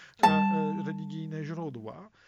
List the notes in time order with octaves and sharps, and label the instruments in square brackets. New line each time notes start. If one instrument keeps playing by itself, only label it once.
[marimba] G3 [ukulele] A5